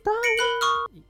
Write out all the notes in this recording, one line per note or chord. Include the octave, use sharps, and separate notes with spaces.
A#6 C#7 D7 F#7
A#4 B5 F#6 F#7
C#6 D#6 F6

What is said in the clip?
tahu.